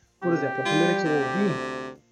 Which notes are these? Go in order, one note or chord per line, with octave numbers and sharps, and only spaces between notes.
C3 G4
G3 F4
D2 C3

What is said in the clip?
Por exemplo, a primeira que eu ouvi